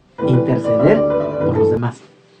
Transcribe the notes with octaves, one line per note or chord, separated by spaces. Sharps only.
A2 E3 G3 B4
B4
B4
D5
D2 D3 G3 E5
D5
B4
E5
D5
G2 E3 G3 B4
A4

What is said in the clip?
interceder por los demás.